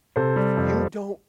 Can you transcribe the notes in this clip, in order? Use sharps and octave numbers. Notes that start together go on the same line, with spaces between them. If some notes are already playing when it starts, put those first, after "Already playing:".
C3 A4 C5
G3
F2